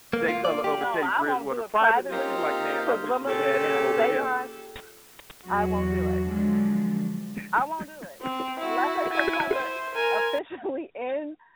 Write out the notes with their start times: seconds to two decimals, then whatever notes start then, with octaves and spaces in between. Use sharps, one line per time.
0.13 A#3
0.28 F4
0.45 D5
0.64 G4
2.11 A#3 C4 D#4 F4 G4 A#4
3.27 A#2 C#3 G4 A4
5.44 E2 F#3 F#4
6.27 D3 F3 F#3 G#3 D4
8.21 C4
8.59 E4 F#4
9.12 E4 G#5
9.51 C5
9.94 A#4 G#5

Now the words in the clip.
Jay Cutler over No, Teddy I won't do Bridgewater. Privately, privately, she's like, man, I wish we had him a over him. Seance, I won't do it. I won't do it unless they put Cutler officially in